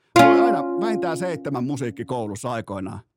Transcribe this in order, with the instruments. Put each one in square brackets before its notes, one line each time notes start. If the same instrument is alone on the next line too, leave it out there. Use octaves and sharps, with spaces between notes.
[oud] C#4 F4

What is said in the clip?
Mulla oli aina vähintään seitsemän musiikkikoulussa aikoinaan.